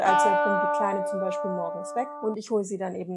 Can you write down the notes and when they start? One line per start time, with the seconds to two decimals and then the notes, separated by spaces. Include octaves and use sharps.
0.05 D4 F#5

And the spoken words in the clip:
Also er bringt die Kleine zum Beispiel morgens weg und ich hole sie dann eben